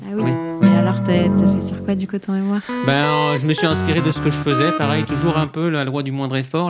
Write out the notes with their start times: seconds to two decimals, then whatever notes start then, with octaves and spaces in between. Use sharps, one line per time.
0.19 E3
0.63 A#2 G3
1.06 F#1
2.69 B3
3.03 B4
3.58 G#4
3.71 F#2
3.98 C3
4.16 D2
4.51 D#4
4.82 A2
5.09 D2